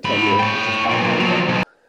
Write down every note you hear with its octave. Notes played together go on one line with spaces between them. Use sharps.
G#2 B5
C#5 G5
B1 A#2
F3 F#3
B1